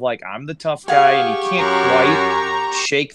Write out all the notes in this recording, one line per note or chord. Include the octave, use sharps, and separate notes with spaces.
G4 G#4 F5 F#5 G#5 C#6
F#2 A#5